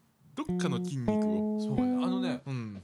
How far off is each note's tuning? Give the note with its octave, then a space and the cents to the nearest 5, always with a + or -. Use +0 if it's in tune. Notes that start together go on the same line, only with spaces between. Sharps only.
F3 +45
G#3 +45
B3 +25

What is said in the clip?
どっかの筋肉を。そうやね。あのね、うん。